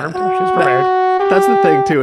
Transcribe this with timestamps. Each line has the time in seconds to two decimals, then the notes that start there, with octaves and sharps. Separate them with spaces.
0.16 F#4
1.20 G4